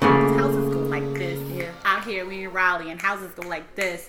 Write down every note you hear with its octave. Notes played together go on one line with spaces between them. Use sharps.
C#3 A3 A#3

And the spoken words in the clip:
Cause houses go like this. Yeah. Out here we in Raleigh and houses go like this.